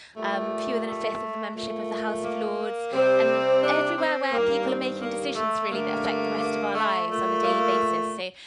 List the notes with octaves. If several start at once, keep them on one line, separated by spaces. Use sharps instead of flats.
A#2 G3 A3
A3
A#2 A3
A#3
C3 G3 C4
D4
C4
G2 D#3 G3 A#3
C4
A#3
A3
G2 D3 A3 A#3
A#3
A3
A#2 A3
A#3